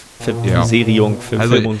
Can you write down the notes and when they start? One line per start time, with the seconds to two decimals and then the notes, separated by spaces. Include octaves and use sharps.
0.20 A#2
1.12 B2